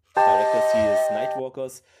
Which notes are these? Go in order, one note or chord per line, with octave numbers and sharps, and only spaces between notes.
G4 C5 D#5 A5